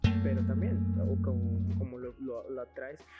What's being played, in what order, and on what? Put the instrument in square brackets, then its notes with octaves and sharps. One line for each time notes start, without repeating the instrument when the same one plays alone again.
[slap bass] F#2 A3 A#3